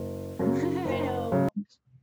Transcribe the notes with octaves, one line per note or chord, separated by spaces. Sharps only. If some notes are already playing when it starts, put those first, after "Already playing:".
Already playing: F#1
F#2 C#3 F#3
F#1
C#3 F#3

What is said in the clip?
pero,